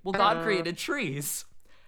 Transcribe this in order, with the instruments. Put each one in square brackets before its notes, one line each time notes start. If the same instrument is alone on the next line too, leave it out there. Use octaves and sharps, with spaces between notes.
[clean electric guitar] G3
A#3
F3
E3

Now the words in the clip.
Well, God created trees.